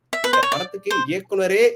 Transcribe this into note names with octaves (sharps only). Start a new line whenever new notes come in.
E5
B4
C5
C#5
D5
C5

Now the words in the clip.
இந்த படத்துக்கு இயக்குனரே